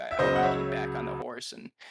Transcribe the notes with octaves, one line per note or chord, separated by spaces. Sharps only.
E5
C#2 C#3 F#3 C5 D#5
F#5
C#5 E5